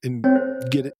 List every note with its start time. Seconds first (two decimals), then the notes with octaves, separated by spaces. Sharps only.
0.24 C4 C#5
0.36 C5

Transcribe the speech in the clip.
and get